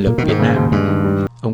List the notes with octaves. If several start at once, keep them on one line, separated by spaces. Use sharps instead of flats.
A#2 A#3
B2
G#2 D#3
C#3
D#2
G2 G#3
D#3
G3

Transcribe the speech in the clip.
lực Việt Nam. Ông